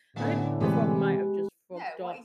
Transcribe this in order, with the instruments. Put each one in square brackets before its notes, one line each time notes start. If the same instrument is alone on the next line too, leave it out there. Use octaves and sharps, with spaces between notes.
[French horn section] A2 D3 [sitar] G3 C#4 [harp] B3 G#5
[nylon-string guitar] C3 E3 [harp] G#3 [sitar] G4 B4